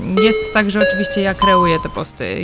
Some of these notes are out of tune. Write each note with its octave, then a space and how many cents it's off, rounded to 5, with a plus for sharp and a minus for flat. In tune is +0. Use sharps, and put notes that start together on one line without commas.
A4 -25
C#5 +5
C6 -40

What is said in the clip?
jest tak, że oczywiście ja kreuję te posty.